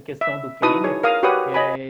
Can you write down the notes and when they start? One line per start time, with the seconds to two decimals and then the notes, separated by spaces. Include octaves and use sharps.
0.21 E5
0.62 D#4 E4 F#4 B4 A5 D#6
0.84 G#4 C#5
1.03 A#4 F5 D#6
1.23 F#4 G4 B4 C#5 F#5 D#6
1.54 D#5 G#5 B5